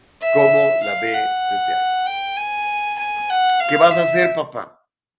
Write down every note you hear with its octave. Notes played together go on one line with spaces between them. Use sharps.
E5
F5
F#5
G5
G#5
G#5
F#5
F5
E5